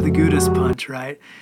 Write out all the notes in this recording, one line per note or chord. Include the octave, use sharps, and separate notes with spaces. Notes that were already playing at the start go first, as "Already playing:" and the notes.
Already playing: F2 C#3 F3 G#3 F#4 A4
F#4
G4
F#4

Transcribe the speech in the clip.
The Gudas punch, right?